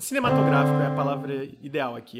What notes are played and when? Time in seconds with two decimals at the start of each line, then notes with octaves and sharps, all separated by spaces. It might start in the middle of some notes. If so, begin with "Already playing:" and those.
0.24 D3 C4